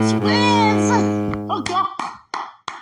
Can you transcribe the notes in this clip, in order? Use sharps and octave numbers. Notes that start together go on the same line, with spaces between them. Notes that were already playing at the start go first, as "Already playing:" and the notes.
Already playing: A2
G#2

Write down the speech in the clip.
twins. Oh God.